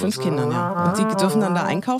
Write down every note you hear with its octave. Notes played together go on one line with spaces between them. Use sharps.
C3
D3
F3
G3
F3
A3
G3
D3
F3
G3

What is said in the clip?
Fünf Kindern, ja. Und die dürfen dann da einkaufen